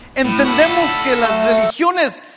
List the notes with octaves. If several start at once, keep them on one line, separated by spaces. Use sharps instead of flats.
A2
F#4 A4 B5
A3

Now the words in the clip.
entendemos que las religiones